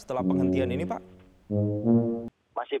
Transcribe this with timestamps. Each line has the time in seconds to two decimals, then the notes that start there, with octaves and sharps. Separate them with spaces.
0.19 F#2
1.50 G#2
1.83 A#2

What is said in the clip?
setelah penghentian ini, Pak? Masih